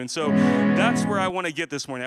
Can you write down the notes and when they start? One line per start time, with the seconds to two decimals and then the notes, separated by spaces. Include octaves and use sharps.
0.22 G#2 B2 E3 G#3 B3 C#4